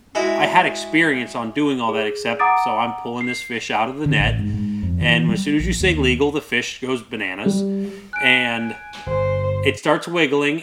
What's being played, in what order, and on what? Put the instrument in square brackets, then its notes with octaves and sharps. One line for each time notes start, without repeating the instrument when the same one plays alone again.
[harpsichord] G#3 E4 F#4
[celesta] G#4
F#5 A#5 D6 D#6 A6 D7
C7
[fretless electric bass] D3
A1
G#2
G#2
F2
E3
G3
A#1
D#2
[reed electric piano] G3
[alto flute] G#5 [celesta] F#6 D7
[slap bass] G1 [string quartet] C5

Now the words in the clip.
I had experience on doing all that. Except so I'm pulling this fish out of the net, and as soon as you say legal, the fish goes bananas, and it starts wiggling.